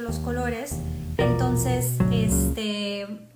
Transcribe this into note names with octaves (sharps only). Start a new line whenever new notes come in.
D#2
E1 D#2
A#1 E2 B2 F3 A#4 D5
G#1 D2 F#3
C#2 A#2 C#3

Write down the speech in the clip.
los colores, entonces, este,